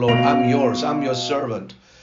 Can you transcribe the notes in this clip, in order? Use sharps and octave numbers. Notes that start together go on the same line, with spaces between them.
B2 F5 A#6 D7 F7